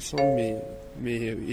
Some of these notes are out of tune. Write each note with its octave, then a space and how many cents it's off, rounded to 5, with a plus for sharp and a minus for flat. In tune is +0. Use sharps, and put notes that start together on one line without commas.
A4 +0 C#5 -20 F5 +0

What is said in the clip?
sang, mais, mais